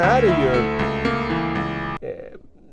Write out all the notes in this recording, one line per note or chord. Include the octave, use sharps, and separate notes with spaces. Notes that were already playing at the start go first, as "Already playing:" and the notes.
D2
E4
A3
C#2
A#3
E3
C#2